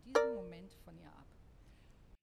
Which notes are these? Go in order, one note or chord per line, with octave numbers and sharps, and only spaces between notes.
A#4 D5